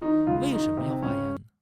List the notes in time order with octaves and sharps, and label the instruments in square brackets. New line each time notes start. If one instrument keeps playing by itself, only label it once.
[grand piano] D#3 D#4
C#2 F4
D#3 D#4
C3
C#2 C#4